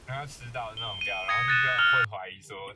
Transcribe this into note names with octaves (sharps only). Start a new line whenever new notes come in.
G7
D#7
D#6 G#6 A#6 C#7
F#6 A6 D#7 E7
F6 F7